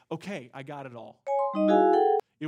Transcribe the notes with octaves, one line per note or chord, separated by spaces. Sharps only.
C#5 G#5
C6
G3 D#4 D#5
E4 F#4 G#4 F5 G#5
G#4 A4 F#5 G5